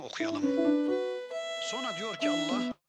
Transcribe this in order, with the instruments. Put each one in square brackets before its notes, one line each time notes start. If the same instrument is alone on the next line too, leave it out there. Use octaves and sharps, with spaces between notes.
[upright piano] E4
D4
[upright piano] C#4 [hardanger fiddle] B4
[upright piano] E4
D4
[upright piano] F#4 [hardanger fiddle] B4
[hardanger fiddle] E5
[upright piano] D4 [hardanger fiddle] E5
[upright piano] B3